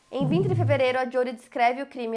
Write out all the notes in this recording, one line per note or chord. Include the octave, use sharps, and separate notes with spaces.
D3
E3
C3
A2